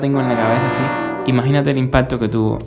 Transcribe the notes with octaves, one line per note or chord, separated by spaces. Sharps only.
E2 B2 F#3 A#3 D4 F#4
F4
F4
F4
E4
G4
F#4
G4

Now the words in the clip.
tengo en la cabeza así. Imagínate el impacto que tuvo.